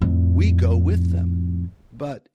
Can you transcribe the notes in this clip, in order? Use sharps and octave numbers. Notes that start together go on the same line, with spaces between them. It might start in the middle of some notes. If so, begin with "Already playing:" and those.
F2 A2